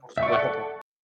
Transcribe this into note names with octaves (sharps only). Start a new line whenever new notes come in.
E5
C#6
D5
F#5
A4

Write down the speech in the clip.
Por supuesto.